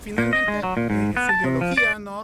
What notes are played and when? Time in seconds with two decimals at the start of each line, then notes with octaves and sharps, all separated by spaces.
0.18 A#2
0.33 D#5
0.48 G#3
0.63 F#3
0.77 A#2
0.90 G#2
1.17 B3
1.29 A5
1.44 C3
1.61 F3
1.77 D5